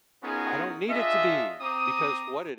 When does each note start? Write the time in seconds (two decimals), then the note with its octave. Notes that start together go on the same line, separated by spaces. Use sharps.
0.23 B3 C#4 D#4 F4 G#4 A#4
0.89 D4 F4 G#4 D#5 E5
1.61 C4 A#5 D6 D#6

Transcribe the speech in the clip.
I don't need it to be because what it